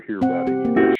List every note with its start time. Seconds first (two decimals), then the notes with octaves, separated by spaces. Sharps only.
0.22 C4 F#5
0.47 C4 G4
0.65 A#3
0.76 C#4 E4 F#4 G4